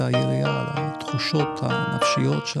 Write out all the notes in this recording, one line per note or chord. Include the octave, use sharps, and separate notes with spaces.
D#3 D#5
A#3
D#3
D4
D#3
A#3
F3 D5
A#3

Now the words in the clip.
היריעה על התחושות הנפשיות של